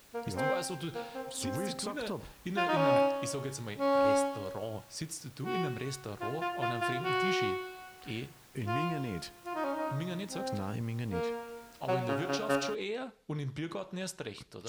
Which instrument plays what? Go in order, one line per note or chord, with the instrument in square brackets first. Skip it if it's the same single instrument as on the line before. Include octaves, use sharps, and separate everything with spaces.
[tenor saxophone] A#3
C4
A#3
C4
C4
F4
D#4
C#4
C#4
F#4
F4
F4
F4
F4
F#4
F4
F4
D#4
C#4
D#4
C4
A#3
F#3
C#3
C#3
C#3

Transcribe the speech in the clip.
Ist Ja. du also, du So sitzt wie ich gesagt in, einer- hab. in, in einem, ich sage jetzt mal, Restaurant, sitzt du in einem Restaurant an einem fremden Tisch? Eh, In Minge nicht. Minger nicht sagst, Nein, in Minge nicht. aber in der Wirtschaft schon eher und im Biergarten erst recht, oder?